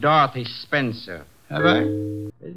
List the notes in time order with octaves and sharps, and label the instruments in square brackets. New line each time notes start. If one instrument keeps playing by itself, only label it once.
[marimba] G#2 D#4 A4 C5 G#6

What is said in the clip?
Dorothy Spencer. Have I? There's